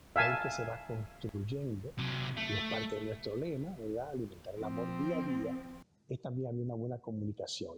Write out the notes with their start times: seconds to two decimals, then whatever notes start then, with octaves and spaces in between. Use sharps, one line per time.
0.16 E5 F5 G#5 A5
1.99 C3 F#3
2.37 A3
4.59 F3 C4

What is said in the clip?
Y ahí es que se va construyendo, y es parte de nuestro lema, ¿verdad? Alimentar el amor día a día, es también una buena comunicación.